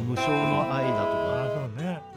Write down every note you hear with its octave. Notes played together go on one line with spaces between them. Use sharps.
C4 E4
G#3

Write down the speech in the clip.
か無償の愛だとか。あそうね。